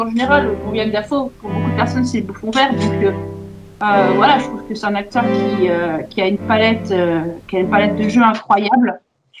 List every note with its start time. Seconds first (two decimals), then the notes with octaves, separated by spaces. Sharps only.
0.22 E2 C3 G3
1.44 G2 E3 B3
2.67 G2 E3 G3
3.90 D3 A3 C4 G4 B4
5.13 A2 G3 C4 G4
6.35 G2 F3 A3
7.58 F2 D3 A3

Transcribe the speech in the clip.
en général. Pour William Dafoe, pour beaucoup de personnes, c'est le bouffon vert. Donc euh, euh, voilà, je trouve que c'est un acteur qui, euh, qui a une palette, euh, qui a une palette de jeux incroyable.